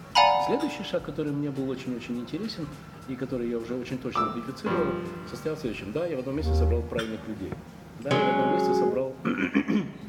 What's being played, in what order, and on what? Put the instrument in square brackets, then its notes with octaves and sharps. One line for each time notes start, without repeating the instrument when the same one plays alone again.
[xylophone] D5 F5 F#5 G#5 A#5 B5
[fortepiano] D6 E6
G2 F3
[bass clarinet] D#2
[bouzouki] F#3 G#3 C#4